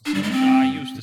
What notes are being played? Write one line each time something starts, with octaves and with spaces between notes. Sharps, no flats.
D4
G3
G#3
C4